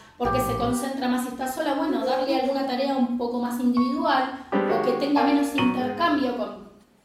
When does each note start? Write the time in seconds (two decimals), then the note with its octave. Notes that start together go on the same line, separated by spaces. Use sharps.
0.25 A#1 A2 G4
1.87 F#4
2.01 C5
2.28 E4
2.43 C#5
3.77 C#6
4.52 G3 G#3 B3 C4 D4 G4
4.69 D#3 G#3 F#4 G4 C#5
5.16 A#4 D5 F5 G#5 A5
5.58 B1 A#5 C#6 D#7 F#7 G7
5.79 G#2 G#3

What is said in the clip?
porque se concentra más y está sola, bueno, darle alguna tarea un poco más individual o que tenga menos intercambio